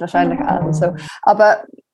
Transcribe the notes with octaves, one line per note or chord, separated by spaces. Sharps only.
C#4
C4
D4
F#3
D#3